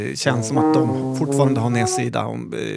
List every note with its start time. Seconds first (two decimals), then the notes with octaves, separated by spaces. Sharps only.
0.24 A2
0.54 D#3
0.84 C3
1.26 C#3
1.69 F#4